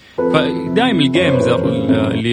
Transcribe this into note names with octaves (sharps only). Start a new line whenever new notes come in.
F2 A4 B4
E3
C3
F2
F#2 C#5
C5
B4
E3 A#4 C5
C#3
F#2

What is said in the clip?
فدائم الجيمزر اللي